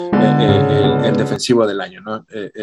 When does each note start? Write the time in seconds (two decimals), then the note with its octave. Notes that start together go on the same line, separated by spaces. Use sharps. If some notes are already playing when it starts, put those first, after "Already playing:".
Already playing: F3
0.13 D3 G#3 B3 D4
0.48 G#2 C#3
0.84 G#3 B3 D4